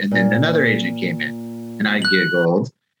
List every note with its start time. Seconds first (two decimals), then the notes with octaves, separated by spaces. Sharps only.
0.11 A#2
2.02 F#6 F#7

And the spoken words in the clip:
And then another agent came in. And I giggled